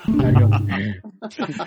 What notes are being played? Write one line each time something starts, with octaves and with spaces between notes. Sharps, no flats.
A3
D4
C3
D4
G#2